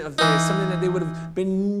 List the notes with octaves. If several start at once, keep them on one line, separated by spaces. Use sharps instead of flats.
E3 D#4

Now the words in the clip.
of theirs, something that they would have been